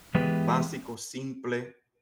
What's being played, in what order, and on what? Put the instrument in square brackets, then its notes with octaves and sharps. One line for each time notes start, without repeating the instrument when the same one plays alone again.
[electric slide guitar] E3 G#3 B3 G4 B4